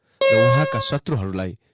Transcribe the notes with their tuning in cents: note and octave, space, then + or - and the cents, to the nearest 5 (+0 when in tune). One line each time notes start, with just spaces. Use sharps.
C#5 -40